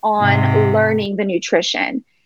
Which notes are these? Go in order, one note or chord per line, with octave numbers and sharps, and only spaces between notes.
G#2 C3